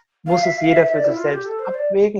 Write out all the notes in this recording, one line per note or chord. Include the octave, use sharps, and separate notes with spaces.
F5
E5
F5
E5
E5
D5
E4
F4
G4
A4
C5
D5